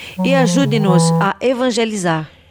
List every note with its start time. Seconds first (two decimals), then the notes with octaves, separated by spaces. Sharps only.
0.18 F#3
0.27 F3
0.37 E3
0.47 F3
0.64 C#3
0.71 D3
0.79 D#3
0.86 E3